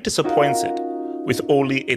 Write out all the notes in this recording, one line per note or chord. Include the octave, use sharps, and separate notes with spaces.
C#4 D#4 F4 F#4 A#4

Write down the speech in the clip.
disappointed with only a